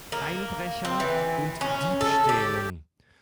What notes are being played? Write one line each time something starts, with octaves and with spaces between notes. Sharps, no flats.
A#3
C4
E3
C#4
A4
G4